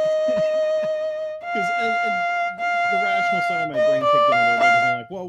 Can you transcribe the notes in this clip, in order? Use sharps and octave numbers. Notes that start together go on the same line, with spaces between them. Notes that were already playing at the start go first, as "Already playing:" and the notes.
Already playing: D#5
F5
F5
D#5
D5
F5
F5